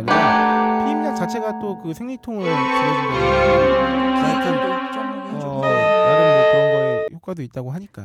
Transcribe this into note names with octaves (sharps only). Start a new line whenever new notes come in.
A3 D4 G4 B4 F#5 A#5 G#6
C4 A4 B4 C#6
C#2 G3 F4 C5 C#6
C4 C#4
A4 D#5